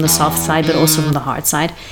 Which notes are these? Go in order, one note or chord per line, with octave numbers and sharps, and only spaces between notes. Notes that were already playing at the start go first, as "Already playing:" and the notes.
E2
D#3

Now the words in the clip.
the soft side, but also from the hard side,